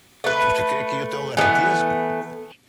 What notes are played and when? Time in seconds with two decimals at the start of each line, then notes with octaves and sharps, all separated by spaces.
0.24 A3 B4
1.37 E3 G#3 A3 B3